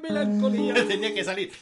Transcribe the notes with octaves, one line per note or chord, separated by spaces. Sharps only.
G#3
D4 G#4